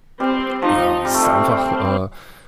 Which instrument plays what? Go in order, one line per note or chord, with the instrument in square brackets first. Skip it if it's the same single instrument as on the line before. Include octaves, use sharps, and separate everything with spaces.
[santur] G3 [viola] C4
[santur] F3 [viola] D#4
[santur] G3 [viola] C4
[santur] A3
G3
G3